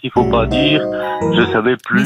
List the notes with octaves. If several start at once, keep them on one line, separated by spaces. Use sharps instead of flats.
B1 A2 C#3 G3 F#4 E5
D#4 F#4 C5 D#5 C6
F#5 G#5 B5 A#6
F#2 A2 E3 A#4
F#4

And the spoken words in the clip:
qu'il faut pas dire. Je savais Mais plus.